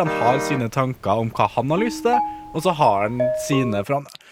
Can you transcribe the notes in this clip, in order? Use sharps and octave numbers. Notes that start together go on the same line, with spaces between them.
D#3 G3 A#3 D#4
D#4
G#5
A#5
D#5
G4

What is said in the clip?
Han har sine tanker om hva han har lyst til, og så har han sine For han,